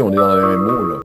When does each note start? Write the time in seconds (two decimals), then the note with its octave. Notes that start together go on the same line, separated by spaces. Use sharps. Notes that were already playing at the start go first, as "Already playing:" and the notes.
Already playing: G4
0.09 D5
0.17 D6 E6
0.26 B4
0.43 E4 C#6 D#6
0.61 B4
0.69 C#6 D#6
0.77 G#4